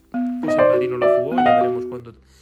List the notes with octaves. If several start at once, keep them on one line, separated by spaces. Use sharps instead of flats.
B3
D#4 D#5
C5 D5
F#4
F#4 D5 E5
B3
F#5
D#5 F5
F#4